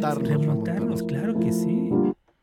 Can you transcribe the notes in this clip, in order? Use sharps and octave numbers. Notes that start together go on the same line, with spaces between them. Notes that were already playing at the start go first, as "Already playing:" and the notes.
Already playing: F3 A3 E4 A#4
F3 A3 E4 A#4
F3 A3 E4 A#4
F3 A3 E4 A#4
D3 G3 A#3 F4